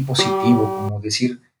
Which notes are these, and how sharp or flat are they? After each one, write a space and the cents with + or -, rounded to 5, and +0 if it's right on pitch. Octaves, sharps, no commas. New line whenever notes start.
G3 -35 G4 +0